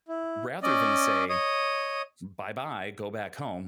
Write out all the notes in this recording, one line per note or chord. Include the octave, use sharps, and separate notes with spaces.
E4
C#4 D5 D#5
C#5 D#5 D#6